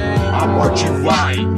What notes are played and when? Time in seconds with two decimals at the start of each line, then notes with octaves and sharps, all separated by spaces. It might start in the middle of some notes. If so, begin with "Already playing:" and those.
Already playing: A#2
0.09 G3
0.34 A#2
0.60 C3